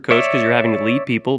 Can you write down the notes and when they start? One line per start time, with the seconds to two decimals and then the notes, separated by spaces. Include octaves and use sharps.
0.11 C#5 D5 E5